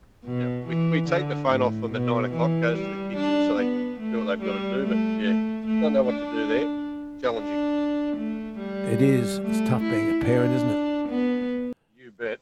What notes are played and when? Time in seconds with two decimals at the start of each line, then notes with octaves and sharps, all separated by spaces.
0.25 B2
0.66 E3
1.08 D3
1.50 A2
1.92 B2
2.33 E3
2.75 G3
3.17 D4
3.58 B3
4.00 A3
4.41 G3
4.83 A3
5.25 A3
5.66 A3
6.08 D4
7.34 D4
8.17 A3
8.58 G3
9.42 A3
9.83 E4
10.25 D4
11.09 B3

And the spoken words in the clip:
Yeah, we, we take the phone off them at nine o'clock, goes to the kitchen so they can do what they've got to do. But yeah, don't know what to do there. Challenging. It is. It's tough being a parent, isn't it? You bet.